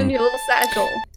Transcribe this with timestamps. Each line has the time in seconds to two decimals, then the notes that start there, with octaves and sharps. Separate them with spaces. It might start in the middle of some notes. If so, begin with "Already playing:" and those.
0.15 A5
0.51 A5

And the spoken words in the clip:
and your little satchel.